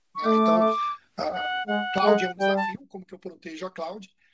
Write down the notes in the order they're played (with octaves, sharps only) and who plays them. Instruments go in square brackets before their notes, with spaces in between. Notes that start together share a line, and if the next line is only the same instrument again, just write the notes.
[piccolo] C#6
[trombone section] A3 [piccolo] D6
[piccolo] D6
F#5
[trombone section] G#3 [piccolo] F#5
[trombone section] G#3
[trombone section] G3 [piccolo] G5
[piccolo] A5